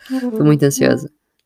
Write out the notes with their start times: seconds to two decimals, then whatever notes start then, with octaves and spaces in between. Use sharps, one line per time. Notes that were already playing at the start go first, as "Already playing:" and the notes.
0.09 C4
0.21 B3
0.31 A3
0.43 A3
0.77 C4